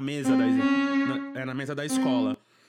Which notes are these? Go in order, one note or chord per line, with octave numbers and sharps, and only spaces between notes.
C4
C#4
C4